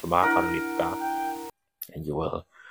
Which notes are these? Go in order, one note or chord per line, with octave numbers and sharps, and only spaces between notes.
D4 E4 A#4 F#5 D7
G5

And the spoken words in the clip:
So makaka-relate ka and you will